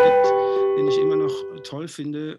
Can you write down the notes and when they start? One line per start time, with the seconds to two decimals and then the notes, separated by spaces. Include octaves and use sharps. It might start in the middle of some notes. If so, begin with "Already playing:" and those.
Already playing: B4 G5
0.24 G4
0.56 G4
0.88 G4